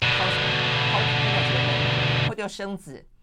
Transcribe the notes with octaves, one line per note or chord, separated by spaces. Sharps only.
B2 D3